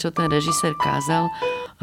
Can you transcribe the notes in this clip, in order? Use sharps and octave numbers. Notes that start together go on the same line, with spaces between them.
D6
D6
B5
A5
B4